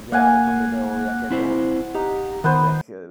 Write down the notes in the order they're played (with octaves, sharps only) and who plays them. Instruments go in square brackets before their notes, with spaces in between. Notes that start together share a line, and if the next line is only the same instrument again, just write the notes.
[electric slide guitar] A#3 [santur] F5 F#5 G#5
[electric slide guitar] C4 E4 C5
[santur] D#4 [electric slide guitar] G4
[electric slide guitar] D#3 [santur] B3 B4 C5